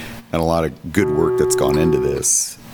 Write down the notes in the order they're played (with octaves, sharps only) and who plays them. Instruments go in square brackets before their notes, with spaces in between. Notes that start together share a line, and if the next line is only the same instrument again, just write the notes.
[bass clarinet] B2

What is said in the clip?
and a lot of good work that's gone into this.